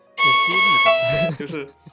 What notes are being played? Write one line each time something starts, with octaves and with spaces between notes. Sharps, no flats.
C#6
C#6
E5